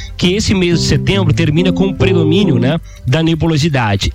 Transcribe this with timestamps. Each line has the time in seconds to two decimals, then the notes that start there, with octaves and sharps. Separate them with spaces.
0.28 E2
0.72 C3 G3
1.14 A2
1.57 F3 C4
1.99 A2 G4
2.42 F3 C4